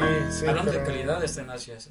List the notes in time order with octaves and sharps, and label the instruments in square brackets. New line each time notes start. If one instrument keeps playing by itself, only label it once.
[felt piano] E1 E4 D#5 C#6 G6 G#6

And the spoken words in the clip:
aquí, sí, hablando de calidad, está en Asia.